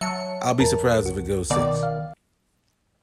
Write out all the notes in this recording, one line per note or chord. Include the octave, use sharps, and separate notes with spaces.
F#3 E5 A5 C#7
E2 A#4 A5
C2 F#4
B2 D#3 D5
F5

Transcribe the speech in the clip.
I'll be surprised if it goes six.